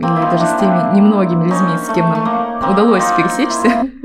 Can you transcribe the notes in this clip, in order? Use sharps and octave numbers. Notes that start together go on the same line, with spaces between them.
A#3 C4
E4
D#4 F4
D4 E4
C4 D4
C#4 D#4
A3
A3
A#3
A#3 C4
D#4 F4
E4
F4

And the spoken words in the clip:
и даже с теми немногими людьми, с кем нам удалось пересечься,